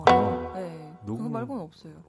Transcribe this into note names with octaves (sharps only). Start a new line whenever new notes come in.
B3 F#4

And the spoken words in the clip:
그래요. 네. 네. 녹음- 그거 말고는 없어요.